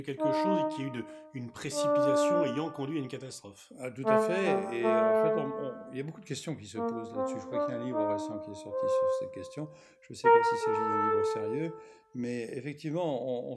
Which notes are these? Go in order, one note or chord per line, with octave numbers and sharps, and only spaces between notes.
D#4
D4
A3
G3
A3
A#3
C4
D4
D#4
C5
A#4
A4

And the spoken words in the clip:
quelque chose et qu'il y a eu de, une une précipitation ayant conduit à une catastrophe. Ah, tout à fait. Et euh, en fait, il y a beaucoup de questions qui se posent là-dessus. Je crois qu'il y a un livre récent qui est sorti sur cette question. Je ne sais pas s'il s'agit d'un livre sérieux, mais effectivement, on,